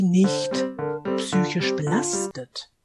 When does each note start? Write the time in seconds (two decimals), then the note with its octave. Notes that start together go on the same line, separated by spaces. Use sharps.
0.24 D3 C5
0.51 G3 C4
0.78 D3 A#4
1.05 G3 C4 A4
1.32 D3 F4
1.59 G3 C4 G4
1.87 D3 F4
2.13 G3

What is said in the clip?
nicht psychisch belastet,